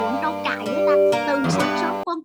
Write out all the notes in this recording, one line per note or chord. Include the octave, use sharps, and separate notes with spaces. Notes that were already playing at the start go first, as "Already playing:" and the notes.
Already playing: G2 A#3 A#4
G3 G4
A#3 A#4
E2
F#2
G2 B3 B4